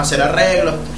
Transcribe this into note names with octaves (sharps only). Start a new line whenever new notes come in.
C5
E5
D5